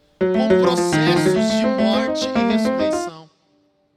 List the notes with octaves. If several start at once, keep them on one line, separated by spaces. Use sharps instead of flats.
F#3
A3
F#3
F3
F3
D#3
F3
D#3
F#3
A3
A3
C4
A3
C4
D#4
C4
A#3
A3
C4
D#4
F4